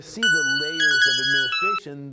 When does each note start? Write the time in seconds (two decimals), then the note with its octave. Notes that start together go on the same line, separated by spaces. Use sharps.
0.23 F#6
0.80 G#6
0.91 F#6
1.02 G#6
1.38 F#6
1.52 E6